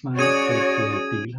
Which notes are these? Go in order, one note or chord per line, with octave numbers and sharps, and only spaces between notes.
C#4 F#4 G#4 C#5 D5 D#6 G#6 D#7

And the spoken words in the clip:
mig at øh, dele